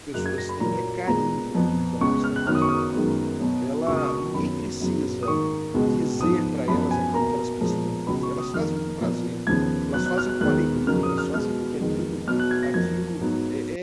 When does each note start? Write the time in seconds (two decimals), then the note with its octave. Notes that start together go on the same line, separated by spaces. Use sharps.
0.14 F#2 C#3 F#3 A#3 F#6
0.26 G#6
0.38 A#6
0.49 B5
0.60 A#2 F#3 A#3 A#5
1.07 A#2 G#3 B3 A#5
1.54 F2 F3 B3
2.01 C#2 C#3 G#3 B3 C#6
2.24 F6
2.36 F#6
2.47 F#2 D#3 F#3 B3 F6
2.55 D#6
2.62 C#6
2.69 D#6
2.94 F#2 D#3 G#3 B3
3.40 B2 F#3 B3
3.87 C#2 B2 A#3 C#6
3.97 D#6
4.05 C#6
4.34 F#2 D#3 F#3 B3 B5
4.81 F#2 C#3 F#3 B3
5.23 D#6
5.27 G#2 D#3 A#3 C#6
5.74 C#2 B2 G#3 B3
6.20 G#2 F3 B3 D#6
6.68 F#2 F3 B3 B5
6.91 G#5
7.14 B2 A#3 A#5
7.61 A#2 F3 G#3 B3
8.07 C#2 B2 F#3 B5
8.23 C#6
8.39 D#6
8.54 F2 D#3 A#3 F6
9.01 A#2 F3 B3
9.47 D#2 C#3 F3 B3 G#6
9.94 B2 F#3 B3 F#6
10.06 F#6
10.18 F6
10.29 F#6
10.41 D#2 D#3 G#3 B3 F#6
10.87 F2 C#3 F#3 A#3 F6
11.03 D#6
11.18 F6
11.33 B2 G#3 B3 F6
11.80 F2 D#3 G#3 B3
12.27 B2 F#3 B3 F6
12.39 F#6
12.51 G#6
12.63 A#6
12.74 F2 F3 A#3 G#6
13.20 G#2 F#3 B3